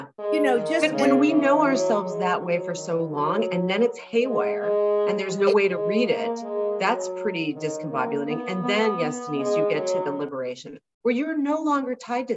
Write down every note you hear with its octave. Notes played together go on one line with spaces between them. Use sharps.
G#3
D#3
C#3
E3
F#3
G#3
F#3
D#3
F#3
G#3
G#3
G#3
A#3
G#3
F#3
D#3
A#3
B3
B3
B3
G#3
F#3